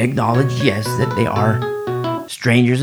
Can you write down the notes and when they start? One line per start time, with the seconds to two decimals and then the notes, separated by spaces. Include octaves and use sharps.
0.34 B2 C#5
0.60 C#5
0.86 B2 B4
1.02 A4
1.11 B4
1.36 B2 A4
1.62 G#4
1.87 B2 F#4
2.04 E4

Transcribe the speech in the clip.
acknowledged, yes, that they are strangers